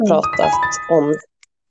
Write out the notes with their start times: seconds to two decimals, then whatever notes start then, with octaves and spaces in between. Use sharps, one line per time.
0.23 D#6
0.33 B6
0.43 G#5
0.53 B5
0.63 A6